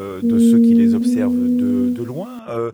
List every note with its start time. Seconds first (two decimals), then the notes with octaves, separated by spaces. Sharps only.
0.22 A#3
1.02 B3